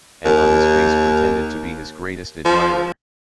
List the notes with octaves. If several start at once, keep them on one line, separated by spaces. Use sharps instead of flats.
D#2
F3